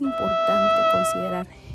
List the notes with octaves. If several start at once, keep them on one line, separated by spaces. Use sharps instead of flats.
E5